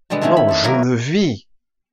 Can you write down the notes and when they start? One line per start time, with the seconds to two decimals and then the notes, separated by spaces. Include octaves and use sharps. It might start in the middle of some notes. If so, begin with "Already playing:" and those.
0.10 B2 D3 G3 G#3 B3
0.21 D#3 A3 C4 C#4 E4
0.37 B5
0.48 C4 A4
0.64 F#3 A#3 E4 A#4 B4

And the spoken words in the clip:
non, je le vis.